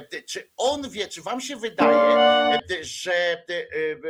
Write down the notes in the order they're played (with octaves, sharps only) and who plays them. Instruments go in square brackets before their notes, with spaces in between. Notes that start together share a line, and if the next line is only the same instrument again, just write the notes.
[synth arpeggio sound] A#3 D4 [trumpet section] C#4 F5 C6 [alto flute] D5
[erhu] F#5